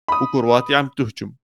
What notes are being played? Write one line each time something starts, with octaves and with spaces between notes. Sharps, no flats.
B5 D#6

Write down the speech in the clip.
وكرواتيا عم تهجم.